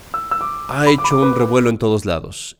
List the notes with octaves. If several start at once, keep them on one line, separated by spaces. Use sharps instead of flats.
E6
E6
D6
B5
D6
B5
D6
B4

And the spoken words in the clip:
ha hecho un revuelo en todos lados.